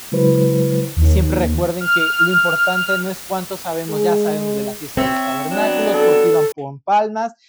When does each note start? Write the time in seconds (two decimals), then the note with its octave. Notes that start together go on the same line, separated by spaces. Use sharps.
0.12 C#3 F#3 G#3 E4 B4 C5
0.96 D#2
1.81 F6
3.89 G#3 G#4
4.97 C4 C#5 E5
5.52 F#3 B3 D4
5.94 A4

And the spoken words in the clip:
Y siempre recuerden que lo importante no es cuánto sabemos, ya sabemos de la fiesta de los tabernáculos, porque iban por palmas,